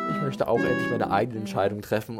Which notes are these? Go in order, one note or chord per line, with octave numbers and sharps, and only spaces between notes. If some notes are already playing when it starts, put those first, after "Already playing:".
Already playing: G3 B3 E4 G4 E5
E3 G3 C#4 F#4 C#5